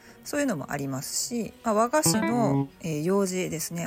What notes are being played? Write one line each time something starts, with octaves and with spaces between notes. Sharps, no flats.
E3
A3
E4
C#3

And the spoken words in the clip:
そういうのもありますし、まあ、和菓子の、えー、用紙ですね。